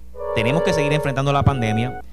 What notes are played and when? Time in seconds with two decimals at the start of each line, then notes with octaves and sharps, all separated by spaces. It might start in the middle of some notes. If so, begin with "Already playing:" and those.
0.16 G#4 A#4 B4 C#5 D5
1.31 G#1 F#5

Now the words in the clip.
tenemos que seguir enfrentando la pandemia